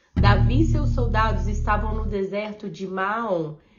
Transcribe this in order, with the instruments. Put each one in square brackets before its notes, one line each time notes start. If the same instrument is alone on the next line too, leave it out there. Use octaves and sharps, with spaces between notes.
[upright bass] D1 A#2